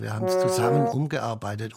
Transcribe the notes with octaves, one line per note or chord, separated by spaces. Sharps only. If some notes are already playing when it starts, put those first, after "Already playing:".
F#3
A#3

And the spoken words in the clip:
wir haben es zusammen umgearbeitet,